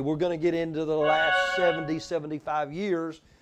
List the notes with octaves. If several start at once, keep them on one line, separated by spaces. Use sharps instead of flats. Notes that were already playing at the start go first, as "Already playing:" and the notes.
C#5 F#5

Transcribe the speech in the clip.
We're going to get into the last 70, 75 years